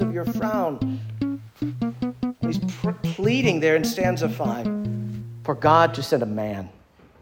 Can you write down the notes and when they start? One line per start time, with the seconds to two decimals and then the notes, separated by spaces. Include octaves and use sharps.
0.01 B2 A3
0.27 A#3
0.35 A3
0.42 A#3
0.54 B3
0.81 A2 C4
1.21 C#4
1.62 B2 D4
1.82 A#3
2.02 B3
2.23 B3
2.42 B2 A#3
2.54 G3
2.62 F#3
2.84 F3
3.04 E3
3.23 B2 D3
3.44 D#3
3.83 A#3
4.00 B3
4.04 B2 A#3
4.24 A3
4.45 G#3
4.65 G#3
4.85 A#2
5.65 A#2